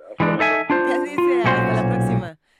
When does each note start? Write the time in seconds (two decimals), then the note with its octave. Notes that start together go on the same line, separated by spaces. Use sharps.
0.20 E3 G#3 D4
0.39 D#4 A4 E5 G#5
0.70 D4 F4 C5
1.18 F4
1.44 B1 A#2 C#4 F#4 C5 C6